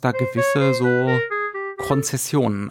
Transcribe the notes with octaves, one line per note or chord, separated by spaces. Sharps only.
C5
C#5
C5
B4
A#4
G#4
G4
G4
A4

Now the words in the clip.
da gewisse so Konzessionen